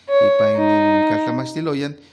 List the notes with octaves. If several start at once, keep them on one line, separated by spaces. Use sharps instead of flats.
C#5
D#4